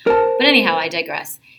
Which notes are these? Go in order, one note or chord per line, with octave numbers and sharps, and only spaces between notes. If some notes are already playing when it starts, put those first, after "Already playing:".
A#4 C5 A5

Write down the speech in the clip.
But anyhow, I digress.